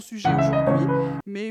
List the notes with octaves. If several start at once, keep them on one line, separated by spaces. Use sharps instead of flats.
C#2 C#3 E3 F#5
E5
D#5
C#2 C#3 E3 C#5
B4